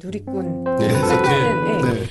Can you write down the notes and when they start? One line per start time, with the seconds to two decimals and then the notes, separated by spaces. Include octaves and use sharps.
0.09 G2
0.27 C4
0.47 F3
0.66 C4 C5
0.86 G2
0.95 B4
1.03 F3 A4
1.11 B4
1.24 D3 B4
1.43 E2
1.62 E2